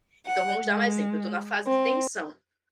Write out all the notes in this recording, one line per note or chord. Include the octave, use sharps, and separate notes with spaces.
F#5
G#3
C4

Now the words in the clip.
Então, vamos dar um exemplo. Eu estou na fase de tensão.